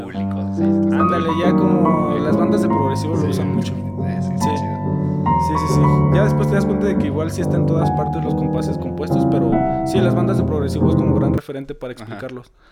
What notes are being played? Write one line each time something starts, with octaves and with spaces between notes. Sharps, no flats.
G2
E3 G3
F#1 C#6 D#6
B5 C#6
F#2 D#3 G3 A#3
A#1 B5 C#6
A2 F3 G#3 C#4
G#1 A#5 C6
F#2 C#3
G1
F#2 C#3 F#3
G1 A5 B5
F#2 D3
E1 A#5 C6
B5 C#6
D2 D3 F#3
B5 C#6
D2
D3 G3
G1
F2 D3 G3 B3
D#2 F#5 G#5
D#3 G3 B3
F2
C#3 E3 G3 C4
C2 E5 F#5
B2 G#3 C4
F1
E2 C3 D#3 G#3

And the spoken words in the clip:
Tool y cosas así. ¿Sí te gusta Ándale, ya como Sí. las bandas de progresivo lo usan mucho. Eh, sí, está chido. Sí, sí, sí. Ya después te das cuenta de que igual sí está en todas partes los compases compuestos, pero sí, las bandas de progresivo es como gran referente para explicarlos.